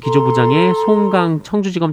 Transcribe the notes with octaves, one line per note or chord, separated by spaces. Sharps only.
A4 A#5 C6